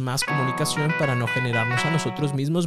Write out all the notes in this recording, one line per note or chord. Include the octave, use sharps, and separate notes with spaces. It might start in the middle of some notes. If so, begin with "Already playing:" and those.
B4
E2 B2 F#3 C#5
A#4
B4
C#5
B4
B4
F#4
F#3 E4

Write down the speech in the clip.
más comunicación para no generarnos a nosotros mismos